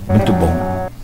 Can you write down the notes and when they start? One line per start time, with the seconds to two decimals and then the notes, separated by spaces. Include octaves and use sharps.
0.09 F#2 F#3
0.19 E2 G3
0.26 F#2 F#3
0.42 E2
0.60 F#2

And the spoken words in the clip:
Muito bom.